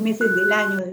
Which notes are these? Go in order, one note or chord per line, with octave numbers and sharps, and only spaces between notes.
F#4 F#6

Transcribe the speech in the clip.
meses del año de